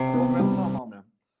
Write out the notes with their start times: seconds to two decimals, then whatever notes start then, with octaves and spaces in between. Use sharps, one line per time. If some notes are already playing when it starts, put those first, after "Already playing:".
Already playing: C3
0.14 B3
0.40 G3